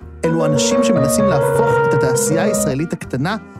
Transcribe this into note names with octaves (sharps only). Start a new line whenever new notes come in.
A#3 B4
C#5
A#3
A#4
A#3 C#5
B2 D#5
C#3 C#5
A#4
C#3 B4
A#4
B2 A#4
B2
G#3 B4
C#5
G#3
D#5